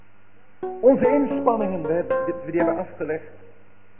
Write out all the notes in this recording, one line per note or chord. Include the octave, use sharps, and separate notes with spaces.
F#4
A4
C#4
C#5
A#4
C5
E4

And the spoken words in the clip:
onze inspanningen, we die hebben afgelegd,